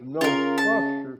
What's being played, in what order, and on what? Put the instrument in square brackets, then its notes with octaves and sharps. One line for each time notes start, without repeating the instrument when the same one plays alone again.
[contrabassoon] C#3 [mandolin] F4 A#4
[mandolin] A5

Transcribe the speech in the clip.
no cluster